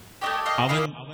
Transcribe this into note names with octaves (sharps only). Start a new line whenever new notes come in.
A3 D4 G4 C#5 D#5
D#5 F5
A#3 C#4 E4 D#5 F5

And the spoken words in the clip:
അവൻ